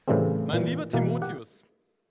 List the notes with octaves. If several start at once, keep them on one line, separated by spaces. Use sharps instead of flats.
A2 C#3 E3 G3 A3 C4
A#2 E3
B2 E3 A#3
G4 F#5